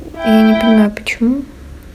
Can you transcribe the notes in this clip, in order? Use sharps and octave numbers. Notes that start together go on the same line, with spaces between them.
E4 G5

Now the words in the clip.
Я не понимаю, почему.